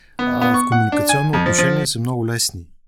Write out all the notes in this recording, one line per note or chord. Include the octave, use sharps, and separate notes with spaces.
B3
B3
C#6
F#5
D4
G#5
F2
F3
F3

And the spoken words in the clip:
а, в комуникационно отношение са много лесни.